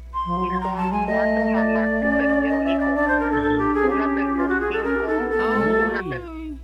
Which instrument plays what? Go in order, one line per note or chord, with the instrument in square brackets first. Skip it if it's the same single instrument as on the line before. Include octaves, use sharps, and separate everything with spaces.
[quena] C6
[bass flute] F3
F#3
F#3
[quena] A#5
[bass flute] F#3 [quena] A5
[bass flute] G#3 [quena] G#5
[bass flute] A3 [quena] D#5
[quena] D5
[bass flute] C#4
[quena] D#5
E5
D5
[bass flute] D4 [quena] D5
[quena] C5
A#4
A4
A4
G4
G#4
[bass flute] C4
[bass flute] C#4 [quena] G4
[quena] F4
F#4
G#4
A4
[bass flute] C#4 [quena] A#4
[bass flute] G4
[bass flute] D#4 [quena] A4
[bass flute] B3
[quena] A4
[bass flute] A3
G#3
A3
A#3